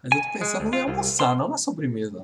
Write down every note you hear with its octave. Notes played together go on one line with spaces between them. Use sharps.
G#5
G#3
D2
F4
C2
C6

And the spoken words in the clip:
Mas eu tô pensando em almoçar, não na sobremesa.